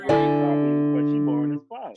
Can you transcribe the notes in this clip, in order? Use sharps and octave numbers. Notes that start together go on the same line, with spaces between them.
D3 D4 E4 G#5